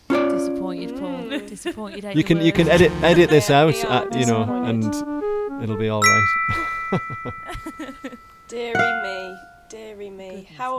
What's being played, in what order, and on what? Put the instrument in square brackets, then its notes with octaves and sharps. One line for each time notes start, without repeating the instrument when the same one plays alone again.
[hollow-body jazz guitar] C#4 F4 C#5 D5
[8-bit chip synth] D2 D#3 F3
[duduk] G4
A#3
B3
D4
D4
G#4
C#4
A4
[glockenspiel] E6 B6 D7
[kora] F5 F#5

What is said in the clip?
disappointed, Paul. Mm. Disappointed. You the can you can edit edit this Yeah, out, we uh, you know, and it'll be all right. Deary me, deary me. Goodness How me.